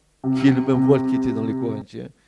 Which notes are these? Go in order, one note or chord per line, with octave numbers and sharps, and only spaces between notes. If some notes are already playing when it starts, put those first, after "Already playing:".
C3
C3
C3